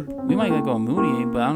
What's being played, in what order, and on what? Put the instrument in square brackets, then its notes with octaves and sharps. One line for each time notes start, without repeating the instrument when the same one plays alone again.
[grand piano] C#4
C4
B3
A#3
[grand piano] A3 [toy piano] C#4 E4 G4
[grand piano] A#3 [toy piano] C#4 E4 G4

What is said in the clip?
Burke. We might let go of Mudiay, but I don't